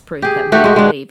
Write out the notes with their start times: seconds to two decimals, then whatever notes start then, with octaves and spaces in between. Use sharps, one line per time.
0.22 G4 G#4
0.52 A3 F#4 G4
0.64 G#3 F#4
0.76 G#3 D4